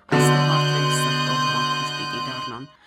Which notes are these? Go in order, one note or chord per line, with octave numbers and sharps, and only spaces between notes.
B2 D3 D#5 C6 F#6 G6